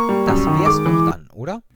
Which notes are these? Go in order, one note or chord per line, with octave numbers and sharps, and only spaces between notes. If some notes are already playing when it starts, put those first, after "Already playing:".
Already playing: A#3 C#6
G3
F#2
D#3
G#3 D6
E3